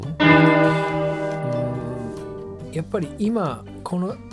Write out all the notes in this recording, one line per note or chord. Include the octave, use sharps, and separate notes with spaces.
D#3 G3 D4